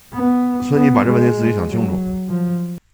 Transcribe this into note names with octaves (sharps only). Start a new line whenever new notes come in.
B3
B3
G#3
F#3
F3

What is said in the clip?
所以你把这问题自己想清楚。